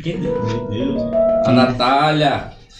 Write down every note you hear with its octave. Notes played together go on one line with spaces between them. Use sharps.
D3 G3 B3 E4 A#4
B4
A#4
G3 A#3 D#4 C#5
D#5
E5
F5
C3 F3 A3